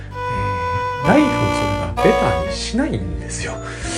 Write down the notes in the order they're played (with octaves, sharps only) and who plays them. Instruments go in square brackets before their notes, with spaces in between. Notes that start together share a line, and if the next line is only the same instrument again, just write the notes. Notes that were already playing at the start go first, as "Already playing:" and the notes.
[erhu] B4
[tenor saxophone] D4
[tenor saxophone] B3 [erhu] C#5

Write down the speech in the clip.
えー、ライフをそれがベターにしないんですよ。